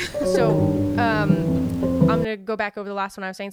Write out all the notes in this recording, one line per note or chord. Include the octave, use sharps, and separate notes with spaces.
D5
F#3 C#5
D#3
G2
G2
G2
D#3
E3
F2
F2
F2 C5
E3 B4